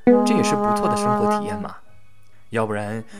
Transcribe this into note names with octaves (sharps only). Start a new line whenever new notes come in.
G#3 B3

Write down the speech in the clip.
这也是不错的生活体验嘛，要不然